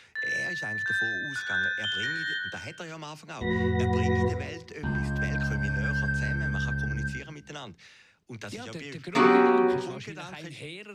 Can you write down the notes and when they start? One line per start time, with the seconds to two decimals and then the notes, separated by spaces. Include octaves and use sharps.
0.15 A6
0.86 G6
1.36 F#6
1.50 G6
1.84 G7
2.03 A#6
3.41 F2 A2 F#4 B4 B5 A#6
4.83 C#2 G6
9.15 F#3 B3 C#4 F#4 G4